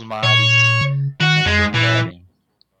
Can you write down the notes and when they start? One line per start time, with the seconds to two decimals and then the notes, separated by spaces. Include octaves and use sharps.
0.23 A#2 C#5
0.81 C#3
1.20 D#3 F#4
1.46 F2 G#3
1.74 A#2 E3